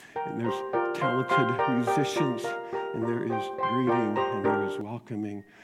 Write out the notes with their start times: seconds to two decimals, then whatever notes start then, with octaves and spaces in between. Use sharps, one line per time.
0.16 A#4 G5 A#5
0.44 G4 C5 A#5
0.73 F4 A#4 D5 G5
1.01 C5 F5 C6
1.30 G4 C5 F5 C6
1.59 A#4 D5 G5 A#5
1.87 G4 A#4 D5 G5
2.16 F4 D5 A#5
2.44 A#4 F5 A#5
2.73 G4 A#4 G5 A#5
3.02 F4 D5 A#5
3.30 G4 C5 G5
3.58 C5 G5 C6
3.87 F4 A#4 D5 G5 A#5
4.16 G4 C5 A#5
4.44 D4 G4 A#4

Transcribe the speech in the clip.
And there's talented musicians and there is greeting, and there is welcoming,